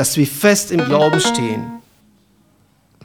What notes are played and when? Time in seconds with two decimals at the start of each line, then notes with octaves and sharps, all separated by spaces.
0.79 B3
0.90 G3
1.02 A#4
1.13 F#4
1.24 A#3